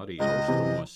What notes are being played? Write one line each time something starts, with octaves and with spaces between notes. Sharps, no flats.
C#2 D#5
C3 E3